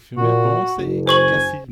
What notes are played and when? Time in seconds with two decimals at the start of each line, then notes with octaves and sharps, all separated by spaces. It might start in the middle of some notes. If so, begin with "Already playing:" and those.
0.18 A#2 F#4
0.79 F#1
1.07 C5 G#5 C#6 F#7